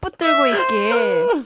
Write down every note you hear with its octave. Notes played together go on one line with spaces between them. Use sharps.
E5
C5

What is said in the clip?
붙들고 있길.